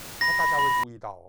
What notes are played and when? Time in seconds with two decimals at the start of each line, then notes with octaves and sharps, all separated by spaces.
0.21 B5 A#6
0.40 B5
0.59 B5